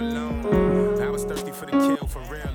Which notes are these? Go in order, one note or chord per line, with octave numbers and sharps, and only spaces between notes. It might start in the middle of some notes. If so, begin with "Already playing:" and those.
Already playing: A#3
G#3
F#3
F#3
G#3
C#4